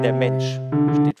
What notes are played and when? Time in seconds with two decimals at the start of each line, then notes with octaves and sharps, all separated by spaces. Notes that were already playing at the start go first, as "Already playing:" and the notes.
Already playing: C3
0.72 D3
0.88 D3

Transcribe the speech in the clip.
der Mensch steht